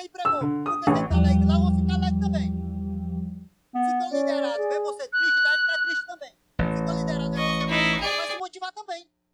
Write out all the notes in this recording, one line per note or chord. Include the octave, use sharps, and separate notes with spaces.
E6
D3
D#6
A1
E2 F3 G3
B3
C#4 D5
G#4
F#6
A1
D#5 C#6
D#4 E4
G#4 D5